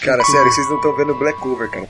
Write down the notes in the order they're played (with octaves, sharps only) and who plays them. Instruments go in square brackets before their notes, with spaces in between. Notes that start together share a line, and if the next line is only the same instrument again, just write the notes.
[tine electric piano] B5 C#6